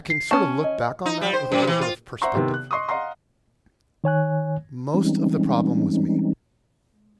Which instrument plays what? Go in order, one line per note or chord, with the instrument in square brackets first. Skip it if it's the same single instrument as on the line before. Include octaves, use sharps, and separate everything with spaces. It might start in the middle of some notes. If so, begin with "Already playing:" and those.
[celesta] C7
[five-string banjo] C#4 A5 [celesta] C#6
[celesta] D#5
[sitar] D#4
G3
C5
F#2
E3
F4
[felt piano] C5 E5 F#5 A#5 C6 C#6
C3 D#3 B3 C4 G4
F#6
D#5 C6 C#6 D#6
D#5 F5 F#5 A#5 C6
[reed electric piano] D#3 C#5 G#5 F#6
[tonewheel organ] E3 G3 G#3 C4 C#4 D#4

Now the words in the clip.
can sort of look back on that with a little bit of perspective. Most of the problem was me.